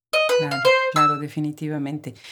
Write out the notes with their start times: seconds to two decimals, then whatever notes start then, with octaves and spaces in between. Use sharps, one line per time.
0.13 D#5
0.29 B4
0.51 F5
0.65 C5
0.96 E6